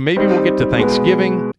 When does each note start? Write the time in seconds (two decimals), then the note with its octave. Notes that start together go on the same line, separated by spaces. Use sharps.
0.17 G3 C4 D#4
0.77 B2 G#3 B3